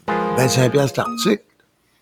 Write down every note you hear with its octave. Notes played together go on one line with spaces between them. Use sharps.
F3 G#3 F4 G#4 A#4 B4
A#3 D#6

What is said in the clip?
25 pièces l'article.